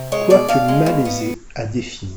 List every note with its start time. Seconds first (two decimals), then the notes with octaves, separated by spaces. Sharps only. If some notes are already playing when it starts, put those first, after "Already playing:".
Already playing: C3
0.12 G#3 C#5
0.30 B2 D5
0.48 B2 F5
0.68 G#3
0.86 B2
1.05 B3